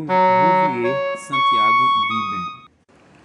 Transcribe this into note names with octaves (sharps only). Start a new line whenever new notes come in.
F#3
C#5
C#6
D#6